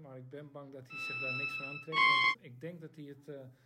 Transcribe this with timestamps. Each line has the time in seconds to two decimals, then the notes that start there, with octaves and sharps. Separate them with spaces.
0.93 E6
1.93 C6 C#6